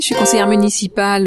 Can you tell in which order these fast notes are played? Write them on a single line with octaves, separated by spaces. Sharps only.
A#4 C5 F5 G4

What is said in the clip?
je suis conseillère municipale,